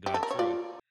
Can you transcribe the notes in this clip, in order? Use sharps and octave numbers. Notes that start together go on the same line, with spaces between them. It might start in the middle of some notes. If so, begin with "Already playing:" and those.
G4
A4
A#4
C#5
F4 D5